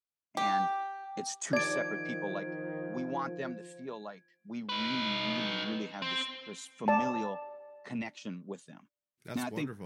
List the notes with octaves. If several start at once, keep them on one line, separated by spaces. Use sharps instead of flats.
G4
D#3 F3 D5 G#6 D7
D#4 B4
C4
D5 A5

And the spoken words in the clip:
and it's two separate people. Like we want them to feel like we really, really, really have this this familial connection with them. That's and I wonderful.